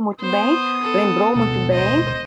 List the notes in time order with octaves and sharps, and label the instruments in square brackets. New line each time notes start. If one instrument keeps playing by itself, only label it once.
[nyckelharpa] B3 [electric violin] C5 [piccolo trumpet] D#6
[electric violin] A4
[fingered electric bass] D1 B2 G#3 [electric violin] A4
[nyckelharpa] C5 [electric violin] D#5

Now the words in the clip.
muito bem, lembrou muito bem,